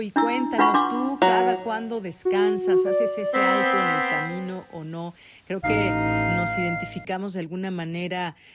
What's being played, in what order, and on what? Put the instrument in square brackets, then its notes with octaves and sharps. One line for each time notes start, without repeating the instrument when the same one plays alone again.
[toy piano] D4 E4 E6
D4 F4 B4 F#5 B5 C#6
D4 C6 D6
[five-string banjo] F#3
[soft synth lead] F#4
D5
[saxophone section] B3 C4 [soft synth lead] B6
[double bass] A1 D#4 [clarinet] F5